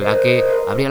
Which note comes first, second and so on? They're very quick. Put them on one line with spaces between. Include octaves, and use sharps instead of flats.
C5 D#5 A#4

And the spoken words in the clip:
la que abría